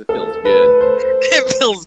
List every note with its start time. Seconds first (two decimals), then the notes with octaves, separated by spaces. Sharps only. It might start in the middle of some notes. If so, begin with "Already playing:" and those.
0.09 A4
0.45 B4
0.63 B4
0.81 C5
1.46 C5